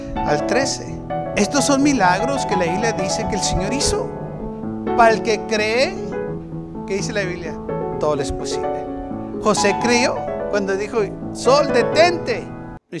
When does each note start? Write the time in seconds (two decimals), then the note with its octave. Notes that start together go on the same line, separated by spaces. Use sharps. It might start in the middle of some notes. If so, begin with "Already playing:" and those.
Already playing: A2 C#4 E4
0.15 A2 F#5 A5
0.28 D5 F#5
0.39 E4 C#5 E5
0.51 D5 F#5
0.62 B2
0.87 E2
1.10 E2 D5 F#5
1.25 C#5 E5
1.34 B2
1.41 D5 F#5
1.57 E1 E5 G#5
1.81 E1
2.04 E1 E5 G#5
2.20 E5 G#5
2.28 E1
2.36 F#5 A5
2.51 F#2 G#5 B5
2.67 F#5 A5
2.75 G#1
2.82 E5 G#5
2.98 D3 D5 F#5
3.10 E5 G#5
3.22 F#2 F#5 A5
3.34 F#5 A5
3.45 G#1 D5 F#5
3.57 C#5 E5
3.68 A3 A4 C#5
3.80 G#4 B4
3.93 D3
4.16 G#1
4.40 A3
4.63 A2
4.86 A2 F#4 A4
5.10 F#3
5.33 A3
5.57 A2
5.80 A3 F#4
5.96 G#4
6.04 F#3
6.12 G#4 B4
6.28 E2
6.52 E2
6.75 A3
6.98 E2
7.22 E2
7.45 A3
7.69 E2 A4 C#5
7.81 F#4 A4
7.92 B2 G#4
8.16 C#4 F#4
8.27 F#4
8.39 C#4 G#4
8.51 F#4 A4
8.63 C#4 D5 F#5
8.86 C#4
9.11 A2
9.34 G#3
9.57 A2 G#5 B5
9.69 F#5 A5
9.80 A2 G#5 B5
9.92 F#5 A5
10.04 A2
10.16 D5 F#5
10.27 G#3 C#5 E5
10.39 B4 D5
10.51 C#4
10.75 G#3
10.98 A1
11.22 A2
11.45 A1 C#5 E5
11.57 C#5 E5
11.69 A2 B4 D5
11.81 A4 C#5
11.92 B2 G#4 B4